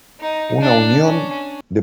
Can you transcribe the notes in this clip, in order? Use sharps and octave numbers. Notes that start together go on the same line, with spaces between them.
D#4
D4
C#4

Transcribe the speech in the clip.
una unión de